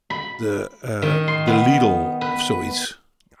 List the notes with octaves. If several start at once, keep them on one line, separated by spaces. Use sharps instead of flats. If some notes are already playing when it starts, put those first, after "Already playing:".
B5
D#3
C6
B3
B4